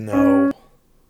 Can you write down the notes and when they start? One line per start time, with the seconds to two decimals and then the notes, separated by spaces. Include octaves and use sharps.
0.13 C#4